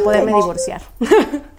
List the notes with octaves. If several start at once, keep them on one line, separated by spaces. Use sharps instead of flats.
C5
D#5 G#5 C6
C5